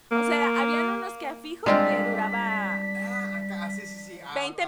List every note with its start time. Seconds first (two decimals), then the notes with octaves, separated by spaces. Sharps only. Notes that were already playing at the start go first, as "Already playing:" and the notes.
0.11 A#3
1.66 G3 G#3 C4 D4 F4 B6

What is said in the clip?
O sea, habían unos que a fijo te duraba Ah, acá, ah, sí, sí, sí. ah, 20 ah.